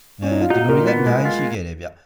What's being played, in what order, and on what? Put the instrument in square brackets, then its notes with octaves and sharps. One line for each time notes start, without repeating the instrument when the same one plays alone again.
[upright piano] C#4
D#4
F4
[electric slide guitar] D#4 [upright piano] F#4
[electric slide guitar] A#2 [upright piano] A#4
[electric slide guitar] B3
G#3
F4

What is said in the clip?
အဲဒီလိုတွေလည်းအများကြီးရှိခဲ့တယ်ဗျ